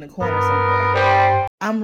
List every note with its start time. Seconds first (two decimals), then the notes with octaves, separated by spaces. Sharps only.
0.21 G2 B3 A#4
0.94 G3 C5 G5